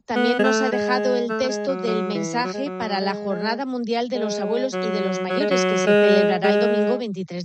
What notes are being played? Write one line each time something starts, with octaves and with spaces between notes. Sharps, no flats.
B3
G#3
A3
G#3
A3
A3
G#3
F#3
F#3
E3
F#3
G#3
F#3
G#3
G#3
G#3
F#3
F#3
G#3
F#3
G#3
G#3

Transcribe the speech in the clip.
también nos ha dejado el texto del mensaje para la Jornada Mundial de los Abuelos y de los Mayores, que se celebrará el domingo 23